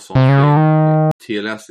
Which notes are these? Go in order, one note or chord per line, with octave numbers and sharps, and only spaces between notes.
C3
C#3
D3
D#3